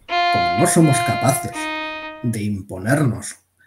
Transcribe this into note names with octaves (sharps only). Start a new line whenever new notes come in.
F4
F4
D#4